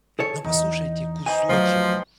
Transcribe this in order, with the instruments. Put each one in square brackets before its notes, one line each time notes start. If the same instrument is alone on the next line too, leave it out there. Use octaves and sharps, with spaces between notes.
[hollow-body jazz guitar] G#4 A4 C#5
[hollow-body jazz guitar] E2 [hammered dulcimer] D#4
[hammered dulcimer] E3 D#4 C5 [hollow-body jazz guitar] G#5
[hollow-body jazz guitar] D2 F#3 [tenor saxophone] F3 [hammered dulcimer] G4 C6